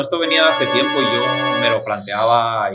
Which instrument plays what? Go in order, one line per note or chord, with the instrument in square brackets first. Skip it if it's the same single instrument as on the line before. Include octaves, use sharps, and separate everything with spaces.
[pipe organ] D4 C#5 C#6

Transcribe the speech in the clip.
esto venía de hace tiempo y yo me lo planteaba